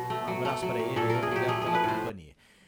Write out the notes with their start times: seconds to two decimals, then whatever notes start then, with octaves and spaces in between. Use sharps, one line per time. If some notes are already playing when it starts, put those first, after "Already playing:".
Already playing: B2 F#3
0.10 A3
0.28 F#3
0.45 A3
0.62 F#3
0.80 A#2
0.96 A#2 A4
1.10 A3 A#4
1.23 G#4
1.31 F#3 G4
1.48 A3 G#4
1.62 F3 G#4
1.75 B4
1.84 A2 C5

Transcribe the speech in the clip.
Um abraço pra ele aí, obrigado pela companhia.